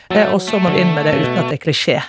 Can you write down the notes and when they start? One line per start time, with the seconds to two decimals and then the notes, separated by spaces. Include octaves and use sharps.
0.11 F#3 A3
0.48 A3
0.68 D3
1.13 C#3
1.24 B2